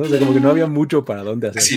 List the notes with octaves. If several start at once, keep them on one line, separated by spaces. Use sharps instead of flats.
D#4
C#5
C#4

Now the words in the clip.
O sea como que no había mucho para dónde hacerse.